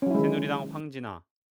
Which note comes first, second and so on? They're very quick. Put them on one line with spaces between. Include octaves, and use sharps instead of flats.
C#4 F#3 E4 G#3 D#3